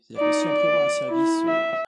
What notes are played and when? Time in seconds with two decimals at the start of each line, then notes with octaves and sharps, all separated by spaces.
0.17 D#4 D5
0.50 D5
1.10 E4
1.48 E5